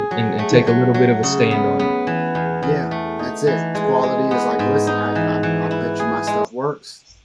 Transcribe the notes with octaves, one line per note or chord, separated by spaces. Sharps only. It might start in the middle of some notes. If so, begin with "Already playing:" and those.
Already playing: G#4
F#3
A3
F#3
F#3
C#3
B3
B3
E3
E2
E2
A3
D#4
E3
G#3
G#3
B3
G#2
D#4
E3
E3
E4
G#4
G#3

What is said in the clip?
And, and take yeah. a little bit of a stand on it. Yeah, that's it. Quality is like, listen, I, I, I bet you my stuff works.